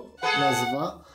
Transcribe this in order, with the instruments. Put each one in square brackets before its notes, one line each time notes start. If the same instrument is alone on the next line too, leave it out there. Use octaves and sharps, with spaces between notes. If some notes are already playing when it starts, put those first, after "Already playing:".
[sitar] G#4 A4 B4 [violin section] F#5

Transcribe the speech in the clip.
nazwa.